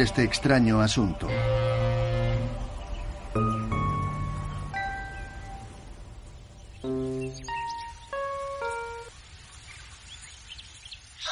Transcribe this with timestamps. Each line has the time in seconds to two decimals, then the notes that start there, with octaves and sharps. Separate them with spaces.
1.28 A#2 C5
3.35 A2 D#6
3.71 G1 F#2 C#6
4.74 G5 B6
6.84 C3
7.48 A#5
8.13 C#5
8.62 A#4